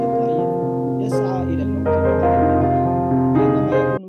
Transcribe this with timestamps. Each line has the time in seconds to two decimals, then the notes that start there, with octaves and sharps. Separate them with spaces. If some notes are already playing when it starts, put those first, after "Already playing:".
Already playing: C3 A#3 F4
0.13 A#3
0.38 F3
0.62 C3
0.87 C3
1.11 C3 G#4 C5
1.37 F2
1.62 G#3
1.85 F2 A#4 D#5
2.04 G#4 C5
2.11 F2
2.23 F4 A#4
2.36 C3
2.42 D#4
2.60 C3 F4
2.85 F3
3.11 C3
3.35 C3 D#4 G#4
3.60 C3
3.72 G#4 C5